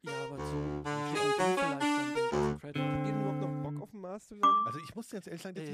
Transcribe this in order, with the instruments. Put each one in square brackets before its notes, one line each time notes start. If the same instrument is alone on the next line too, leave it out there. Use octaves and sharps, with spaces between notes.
[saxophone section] A#4
D2
D3
G#4
F#3
C#4
D4
A#4
D2
[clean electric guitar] D3 [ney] C4
[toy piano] D6